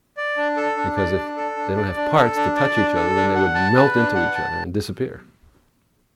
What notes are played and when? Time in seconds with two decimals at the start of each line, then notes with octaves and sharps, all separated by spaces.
0.17 D5
0.37 D4
0.57 A4
0.77 D4
0.96 D5
1.17 D4
1.37 A4
1.56 D4
1.76 D5
1.96 D4
2.16 A4
2.36 D4
2.56 D5
2.76 D4
2.95 A4
3.15 D4
3.35 F#5
3.55 A5
3.75 B4
3.95 D4
4.15 F#5
4.35 A5